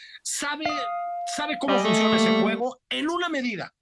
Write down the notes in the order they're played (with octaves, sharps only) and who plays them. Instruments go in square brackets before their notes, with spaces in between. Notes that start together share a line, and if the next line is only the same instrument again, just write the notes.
[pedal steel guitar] F5 D#6
[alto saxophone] G3 [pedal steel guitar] D#5 G#5 D6
[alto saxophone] A3
[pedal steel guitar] G3 A#3 G4